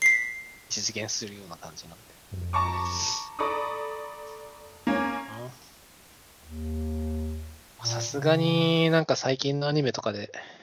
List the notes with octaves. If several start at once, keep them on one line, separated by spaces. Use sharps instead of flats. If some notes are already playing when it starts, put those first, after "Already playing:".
B6 C7
A5 A#5 C#6 D6
A4 D5 A#5 B5 C#6 D#6
A#3 C#4
D#2
A#2
C#3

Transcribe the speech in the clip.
実現するような感じなんで。あさすがになんか最近のアニメとかで、